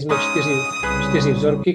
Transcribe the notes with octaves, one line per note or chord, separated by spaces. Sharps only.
G#3 C#4 D#4 D#6
C2 C#3 G#4 B4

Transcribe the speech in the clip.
jsme čtyři čtyři vzorky,